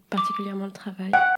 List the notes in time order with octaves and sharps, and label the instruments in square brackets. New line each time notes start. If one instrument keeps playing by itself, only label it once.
[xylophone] D6
[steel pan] F#5 [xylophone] G5